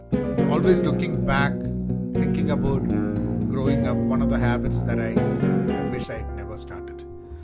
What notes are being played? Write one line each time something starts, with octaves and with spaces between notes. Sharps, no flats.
C#2 G#3 B3
C#3 F#3 A#3
B1 F3 G#3
B2
B1
B2
B1
B2
A#1 F#3 A#3
G#2
A#1
G#2
A#1
G#2
A#1 A#3 C#4
A#2
A#1
A#2
A#1
A#2
C#2 G#3 B3
C#3 F#3 A#3
C#2 G#3 B3